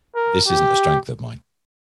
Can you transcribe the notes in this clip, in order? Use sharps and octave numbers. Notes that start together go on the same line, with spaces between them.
A#4
G4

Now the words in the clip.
this isn't a strength of mine